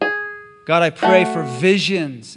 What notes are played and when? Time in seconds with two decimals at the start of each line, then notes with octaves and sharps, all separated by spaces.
0.01 G#4
1.03 A3 F#4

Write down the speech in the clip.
God, I pray for visions